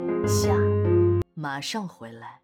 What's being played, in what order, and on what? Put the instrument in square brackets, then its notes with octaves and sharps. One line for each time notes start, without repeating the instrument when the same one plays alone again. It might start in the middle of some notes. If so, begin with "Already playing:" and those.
Already playing: [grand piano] F3 C4
G#3
[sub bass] G#2 [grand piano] G#3
[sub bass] G2
F2
[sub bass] G2 [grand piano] G#3
[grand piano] F3